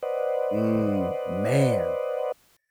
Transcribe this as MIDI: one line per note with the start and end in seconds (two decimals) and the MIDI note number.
0.03 2.32 71
0.03 2.32 72
0.03 2.32 74
0.03 2.32 75
0.03 2.32 78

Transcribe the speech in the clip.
Mm, man,